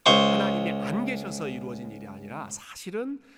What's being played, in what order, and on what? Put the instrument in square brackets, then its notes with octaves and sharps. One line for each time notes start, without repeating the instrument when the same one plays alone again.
[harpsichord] C#2 C5 C#6